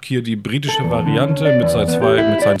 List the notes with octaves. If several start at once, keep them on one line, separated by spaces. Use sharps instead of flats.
A4
E2
D3
C#4
D5
E2
B3
G4
E4
D5